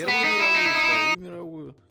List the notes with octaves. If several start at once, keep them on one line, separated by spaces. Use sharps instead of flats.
B3
D#4
E4
D#4
E4
D#4
E4
D#4